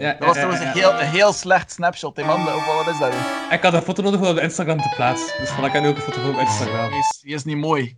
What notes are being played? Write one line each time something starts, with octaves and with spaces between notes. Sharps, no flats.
C4 F5
E3 B3 G4 A#4 D5 F5
D#3 D#4 A5 C#6 D6
C#4 E4 C#5 D5
G#5
B4
E4
D5
C#2
G5
A4
F#4
A5
G#2
C#5
A5